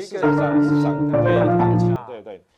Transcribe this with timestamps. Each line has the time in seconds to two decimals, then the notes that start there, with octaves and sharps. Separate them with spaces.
0.23 D3 A#4
0.38 D4
0.53 D3
0.68 D3
0.83 D4
0.98 D3
1.13 A#2 D5
1.26 F3 C5
1.36 D5
1.44 F3 F5
1.59 A#2 A5
1.74 F3